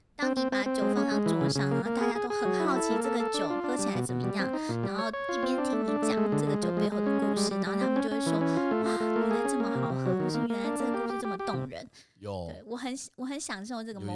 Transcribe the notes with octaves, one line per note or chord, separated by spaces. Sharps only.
C4
C4
C4
C4
G#3
C#4
G#3
E3
C#3
C#3
A#3
A#3
G#4
G#4
G#4
F#3
E4
A4
A#3
A4
A4
D4
F4
D4
G3
B2
B2
G3
C4
D#4
A#2
G3
C#5
C#5
F4
C4
D4
A3
D4
A3
G#3
D3
G#3
F3
G#3
G#3
C#4
G#3
G3
G3
G3
C4
C#4
C#4
E3
C#4
F4
A3
F4
A3
A#3
G#4
C#4
A#3
C3
C3
F#3
D#3
A#3
A#3
D4
A#3
G4
G4
G4
G4
C3